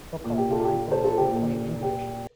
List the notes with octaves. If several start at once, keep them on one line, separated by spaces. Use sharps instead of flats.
A#2
G4
F4 A4
G4
A4 C5
F4 A4
G4
A#2
G4